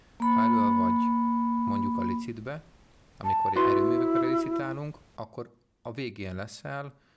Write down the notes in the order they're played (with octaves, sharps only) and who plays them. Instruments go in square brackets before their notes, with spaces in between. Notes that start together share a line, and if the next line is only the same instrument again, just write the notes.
[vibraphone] A#3 B5
[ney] A5
[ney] E4 [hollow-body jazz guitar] F#4 B4 C6